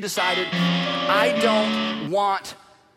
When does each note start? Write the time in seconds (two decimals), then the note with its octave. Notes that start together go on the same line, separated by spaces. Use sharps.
0.17 G#4 E5
0.52 F2 F3 C#4
0.85 D5
1.36 D3 F#3 A3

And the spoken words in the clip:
decided, I don't want